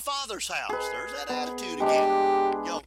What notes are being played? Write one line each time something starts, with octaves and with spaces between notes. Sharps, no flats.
G#4 B4
B3
G#3 D4 G4 B4